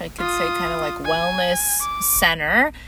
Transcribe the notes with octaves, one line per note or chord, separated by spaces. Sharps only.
F4 D#6
G#5
D6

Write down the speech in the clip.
I could say, kind of like wellness center